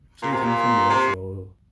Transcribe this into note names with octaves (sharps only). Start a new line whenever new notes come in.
A#2
C3
A#2
C3